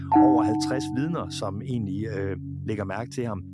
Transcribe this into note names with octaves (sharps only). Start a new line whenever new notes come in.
D#4 F#5 A5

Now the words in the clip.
over 50 vidner, som egentlig øh, lægger mærke til ham.